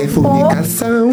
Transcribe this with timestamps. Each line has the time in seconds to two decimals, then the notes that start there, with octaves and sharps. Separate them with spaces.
0.12 A#3
0.16 F3
0.20 A2